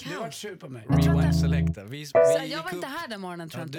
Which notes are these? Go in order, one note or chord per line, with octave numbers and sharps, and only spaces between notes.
E2 C#3
B4 D5 E5